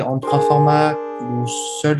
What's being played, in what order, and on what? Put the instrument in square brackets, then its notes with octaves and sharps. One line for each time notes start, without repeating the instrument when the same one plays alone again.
[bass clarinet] D4 [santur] G#4 A#4 C5